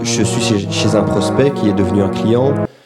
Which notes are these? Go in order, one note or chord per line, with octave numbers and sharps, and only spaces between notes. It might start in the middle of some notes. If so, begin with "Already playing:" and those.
Already playing: A#2
F#3
G#2 D#3 E3
F#3
A#2
G#2 E3 G#3